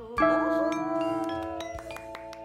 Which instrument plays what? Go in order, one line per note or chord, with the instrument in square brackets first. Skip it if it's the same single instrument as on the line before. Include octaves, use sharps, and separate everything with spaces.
[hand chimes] D#4 G#6 [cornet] E4 [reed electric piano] E5 D6